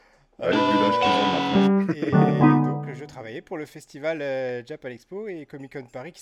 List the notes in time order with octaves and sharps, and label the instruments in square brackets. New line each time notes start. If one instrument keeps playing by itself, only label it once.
[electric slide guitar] D4 [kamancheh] B4
[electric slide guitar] C#4 G#4 F#5 [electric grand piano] E7
[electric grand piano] G3
[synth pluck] D3 D#3 F#3 A3
D3 G#3 B3 D#4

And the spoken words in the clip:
Avec vu l'âge qu'ils Euh, ont maintenant. et donc je travaillais pour le festival euh, Japan Expo et Comic Con Paris qui